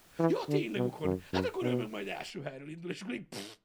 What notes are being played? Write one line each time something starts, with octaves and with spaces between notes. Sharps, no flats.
E3
D3
B2
F#2
F#2
B2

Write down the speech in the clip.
Ja, tényleg okon. Hát akkor ő meg majd első helyről indul, és akkor így, pff.